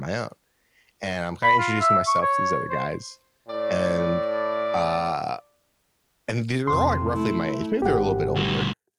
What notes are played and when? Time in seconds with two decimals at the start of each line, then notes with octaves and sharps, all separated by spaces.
1.43 B5
1.59 F4
1.81 E5
2.07 C#6
2.22 C#5
2.70 C5
3.48 A2 D5
6.67 F2 C3 C6
7.12 A3 E4
7.82 G#1 G4 F#5
8.35 D2 G3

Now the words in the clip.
my own. And I'm kind of introducing myself to these other guys, and uh, and they're all like roughly my age. Maybe they're a little bit older,